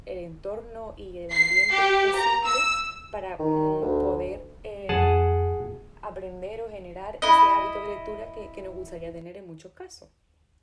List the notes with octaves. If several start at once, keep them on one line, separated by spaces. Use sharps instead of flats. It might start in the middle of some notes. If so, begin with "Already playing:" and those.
C7
G4
A#5
E6
D#3
D2
F2 G#4 F#5 A5
E4 D#5